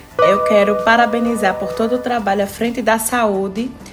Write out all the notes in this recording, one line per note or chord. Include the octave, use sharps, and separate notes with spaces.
B4 D#5 D6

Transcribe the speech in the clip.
eu quero parabenizar por todo o trabalho à frente da saúde